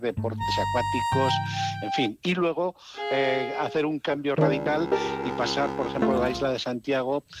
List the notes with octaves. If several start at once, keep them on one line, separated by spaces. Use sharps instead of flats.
G#2 A3
G1 A#5
G#2 C#3 E3 G5
G#4 F5
C#2 D#3 D4
G4 A#4 A5
A3 F4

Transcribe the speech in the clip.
deportes acuáticos, en fin, y luego eh, hacer un cambio radical y pasar, por ejemplo, a la isla de Santiago